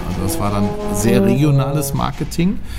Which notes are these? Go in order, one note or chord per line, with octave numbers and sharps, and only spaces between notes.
E3
G#3
G#3
G3
C#3